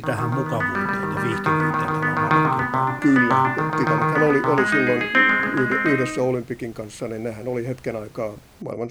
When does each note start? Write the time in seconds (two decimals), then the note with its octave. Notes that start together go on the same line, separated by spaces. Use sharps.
0.04 D#3
0.18 D#3
0.32 D#3
0.46 B3
0.60 B3
0.75 G3
0.89 G3
1.03 D#3
1.17 G3
1.32 B3
1.46 D#3
1.60 B3
1.74 D#3
1.88 D#3
2.02 B3
2.17 D#3
2.31 D#3
2.45 C3
2.59 B3
2.74 C3
2.87 D4
3.02 D4
3.16 B3
3.31 C3
3.45 D4
3.58 D#3
3.73 D#3
3.87 D#3
4.02 D#3
4.15 B3
4.30 B3
4.44 C3
4.58 G#3
4.72 D#4
4.87 G#4
5.01 G#4
5.15 C4
5.29 G#3
5.43 G#3
5.57 G#3
5.72 C4
5.86 D#4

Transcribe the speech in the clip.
tähän mukavuuteen ja viihtyvyyteen tällä omalla kilpailulla. Kyllä. Ja Titanichän oli, oli silloin yhdessä Olympikin kanssa, niin nehän oli hetken aikaa maailman